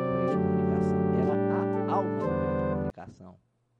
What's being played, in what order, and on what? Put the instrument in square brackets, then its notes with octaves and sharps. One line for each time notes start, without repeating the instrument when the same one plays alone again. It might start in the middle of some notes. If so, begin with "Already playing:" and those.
Already playing: [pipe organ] C3 F#3 C4 D5
F#2 D3 F#3 A3 G4
A2 G3 D4
A4
E2 D3 G3 B3 D4 C5